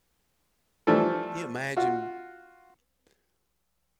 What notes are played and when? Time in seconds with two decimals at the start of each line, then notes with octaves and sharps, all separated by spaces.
0.87 E3 F3 G3 A3 A4
1.77 F4 F#4